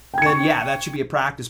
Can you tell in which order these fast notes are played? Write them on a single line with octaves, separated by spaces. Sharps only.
G5 G#6 C#7 C#6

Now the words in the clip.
then yeah, that should be a practice.